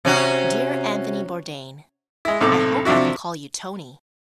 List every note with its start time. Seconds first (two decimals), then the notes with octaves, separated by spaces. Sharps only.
0.05 C3 C#4 F#4
2.25 G#3 E4
2.41 B1 A2 C3 A4 D6
2.85 C3 F3 D4 E4 F#4